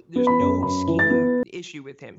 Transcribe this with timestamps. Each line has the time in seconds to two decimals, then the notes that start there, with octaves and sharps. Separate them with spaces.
0.16 B3
0.27 B5
0.40 F#2
0.63 F#2 B5
0.88 E3
0.99 A6
1.10 B3